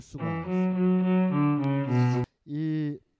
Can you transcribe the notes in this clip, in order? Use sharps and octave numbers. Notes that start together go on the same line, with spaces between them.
E3
F#3
F#3
F#3
D3
C#3
B2